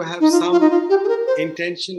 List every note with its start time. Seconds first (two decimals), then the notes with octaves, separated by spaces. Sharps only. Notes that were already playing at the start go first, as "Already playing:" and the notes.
0.20 D#4
0.32 F4
0.51 F4
0.60 D#4
0.70 F4
0.89 G4
1.04 G#4
1.08 A#4
1.27 C5